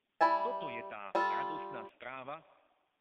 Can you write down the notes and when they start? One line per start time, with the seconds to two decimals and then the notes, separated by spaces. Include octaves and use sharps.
0.21 G3 E4 G#5 A5
1.15 G3 F4 A4